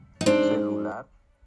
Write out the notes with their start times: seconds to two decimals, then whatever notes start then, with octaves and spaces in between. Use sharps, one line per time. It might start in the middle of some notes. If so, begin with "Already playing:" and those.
0.21 D#4
0.26 G#2 C4 D4